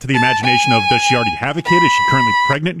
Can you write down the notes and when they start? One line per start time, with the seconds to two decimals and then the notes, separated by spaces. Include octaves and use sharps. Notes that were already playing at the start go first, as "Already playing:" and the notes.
0.14 A5
0.43 G#5
1.66 B5